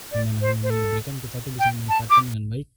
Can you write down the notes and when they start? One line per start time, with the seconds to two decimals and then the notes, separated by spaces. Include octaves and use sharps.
0.12 D5
0.41 C5
0.63 C5
0.70 A4
1.59 G5
1.89 A5
2.10 D6